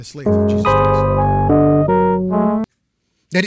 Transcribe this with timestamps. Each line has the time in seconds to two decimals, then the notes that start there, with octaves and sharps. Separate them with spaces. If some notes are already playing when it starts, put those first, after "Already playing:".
0.26 F#2 G#3
0.65 G1 G#4 C5 B5 D#6
1.17 G#5
1.49 D3 D#5
1.88 F#3 A#4
2.31 G#3 A3